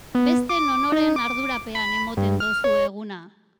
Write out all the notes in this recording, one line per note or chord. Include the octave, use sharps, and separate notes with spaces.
B3
D6
D#4
D6
B5
G2
F6
C#5